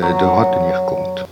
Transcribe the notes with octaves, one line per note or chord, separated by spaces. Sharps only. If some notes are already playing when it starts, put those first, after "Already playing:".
F#3